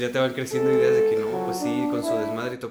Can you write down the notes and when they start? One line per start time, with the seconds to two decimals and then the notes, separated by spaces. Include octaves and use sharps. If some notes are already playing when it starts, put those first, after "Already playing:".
0.52 G#2 G#3 A4
1.30 F3 F#3
1.61 D4
2.02 A2 D4 E4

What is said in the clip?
ya te van creciendo ideas de que no, pues sí, con su todo